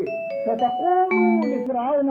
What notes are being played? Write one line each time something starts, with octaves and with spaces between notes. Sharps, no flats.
E5
C#5
F#5
A3
B4